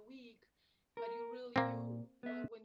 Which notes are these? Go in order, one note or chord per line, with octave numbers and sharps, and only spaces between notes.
A#4
A#2 A#3 C4
B3 E5